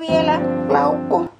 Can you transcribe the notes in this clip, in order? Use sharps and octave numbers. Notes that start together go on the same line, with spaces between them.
G2 D3 F3 C4
D4
C4
C4